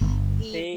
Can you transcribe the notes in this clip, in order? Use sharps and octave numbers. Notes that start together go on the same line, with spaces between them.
G1